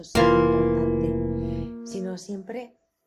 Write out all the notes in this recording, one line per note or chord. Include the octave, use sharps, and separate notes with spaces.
F1 E3 A#3 F4 A#5 C6